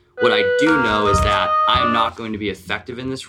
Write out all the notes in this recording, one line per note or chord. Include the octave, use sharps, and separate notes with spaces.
B4
A#3
D#5
D4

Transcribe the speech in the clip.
What I do know is that I am not going to be effective in this